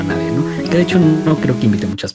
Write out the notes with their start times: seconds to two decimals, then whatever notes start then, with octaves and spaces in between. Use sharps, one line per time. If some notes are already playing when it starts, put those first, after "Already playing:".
Already playing: E3
0.10 E4 G#4
0.58 C#4
0.65 F#3 D#4
0.80 E4
0.91 F#4
1.02 E4 G#4
1.38 G#3